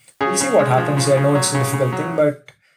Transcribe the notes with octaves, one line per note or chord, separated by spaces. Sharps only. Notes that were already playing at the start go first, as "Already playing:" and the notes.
C#3 G#4
C#3
G#3
F3
C#3
C#3
F#3
C#3
C#3
F#3